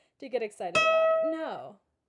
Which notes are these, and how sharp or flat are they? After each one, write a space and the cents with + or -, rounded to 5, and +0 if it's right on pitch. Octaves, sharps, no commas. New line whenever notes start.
E5 -40